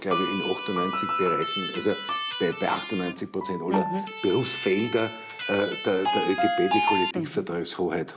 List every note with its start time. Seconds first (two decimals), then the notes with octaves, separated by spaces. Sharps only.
0.11 B4 D6
0.76 D6
0.93 E6
1.09 E6
1.26 E6
1.43 A4
1.75 B4
2.09 A4 D6
2.31 B4
2.52 A4
2.67 E4
2.75 F4
3.41 B5
3.74 A5
4.07 A4
5.39 B4
5.72 A4
6.05 G#4 G#5
6.38 F5
6.71 F4 G#5
6.87 A5